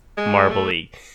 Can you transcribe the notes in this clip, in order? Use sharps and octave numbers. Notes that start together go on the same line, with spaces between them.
G#3
A3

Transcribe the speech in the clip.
Marble League,